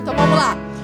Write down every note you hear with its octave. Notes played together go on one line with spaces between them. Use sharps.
E3 G#3 F#4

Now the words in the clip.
Então vamos lá.